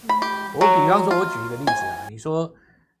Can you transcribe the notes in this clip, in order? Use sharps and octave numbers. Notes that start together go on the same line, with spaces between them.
B5
G4
F#3
F4
G#5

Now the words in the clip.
嗯，我比方说，我举一个例子啊，你说